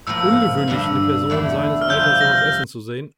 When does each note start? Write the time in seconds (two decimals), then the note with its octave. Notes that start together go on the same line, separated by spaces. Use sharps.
0.07 A2 F3 A#3 E6
0.68 G2 D3 G3
1.30 E2 D3 A3 E4
1.81 F6
1.89 F2 C3 G3 C4 F4 G6
2.21 A#6